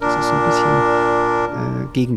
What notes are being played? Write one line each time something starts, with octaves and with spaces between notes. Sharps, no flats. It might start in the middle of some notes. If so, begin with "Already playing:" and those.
A#2 D4 A#4